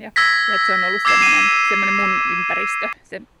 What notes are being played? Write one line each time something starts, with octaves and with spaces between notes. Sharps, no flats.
E6 G#6 A#6 B6
D6 E6 G#6 C7 E7
C7 D#7